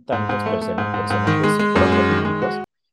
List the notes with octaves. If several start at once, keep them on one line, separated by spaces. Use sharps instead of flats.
G#2
G#2
A3
A3
G#2
G#2
G#2
D#3
G#3
G#3
F#2
G#3
D#3
G#3
F#4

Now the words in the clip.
tantos person- personajes prototípicos,